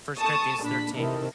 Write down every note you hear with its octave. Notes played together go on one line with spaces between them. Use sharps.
A4 A5 C#6 D#6
A#2 D4 A5 B5 B6
C3 D#3 E3 E4 A4